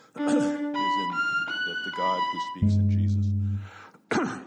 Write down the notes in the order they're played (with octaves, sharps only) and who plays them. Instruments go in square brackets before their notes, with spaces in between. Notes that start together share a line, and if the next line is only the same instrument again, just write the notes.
[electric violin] D4
B5
F6
F#6
B5
[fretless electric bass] G2 G#3